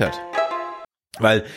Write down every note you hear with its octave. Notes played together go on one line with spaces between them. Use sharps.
F3
G4 G#4 D5 E5
F4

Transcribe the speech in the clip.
hat. Weil